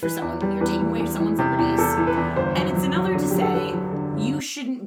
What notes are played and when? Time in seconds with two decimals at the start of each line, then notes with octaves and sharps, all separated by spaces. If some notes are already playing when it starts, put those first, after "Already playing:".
0.03 E3 B4
0.22 E2
0.42 G3
0.61 E2 B4
0.81 E3
1.00 E2
1.20 E3
1.39 C3
1.59 E2
1.78 E2 A4
1.98 E3
2.07 B4
2.17 E2
2.36 G1 C5
2.57 F#3
2.76 F#3
2.95 F#3
3.15 D3
3.30 F#3 G4
3.42 A4
3.54 F#3 B4
3.73 F#3
3.93 D3
4.12 G1